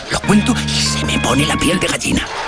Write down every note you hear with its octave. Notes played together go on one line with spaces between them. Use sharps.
D2 A#4 G#5
C5
G#5
D#3 C#6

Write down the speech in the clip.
Lo cuento y se me pone la piel de gallina.